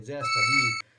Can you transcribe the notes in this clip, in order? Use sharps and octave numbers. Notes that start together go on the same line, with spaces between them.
E6 C#7